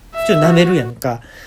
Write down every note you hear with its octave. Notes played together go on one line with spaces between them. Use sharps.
E5
F#4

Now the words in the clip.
ちょっと舐めるやんか。